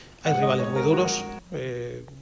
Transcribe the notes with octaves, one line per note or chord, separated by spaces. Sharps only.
G#2 G#3 F#5
D#5
C#5
A#4
F#4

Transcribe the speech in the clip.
hay rivales muy duros, eh,